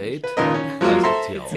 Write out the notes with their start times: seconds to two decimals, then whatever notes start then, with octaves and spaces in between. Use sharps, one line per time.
0.24 B4
0.37 G#1 A#2 C#3 A#4 B4 D#5
0.54 C#4
0.81 F3 F#3 G#3 A#3 F4
1.03 A4 C5 E5 A#5 C6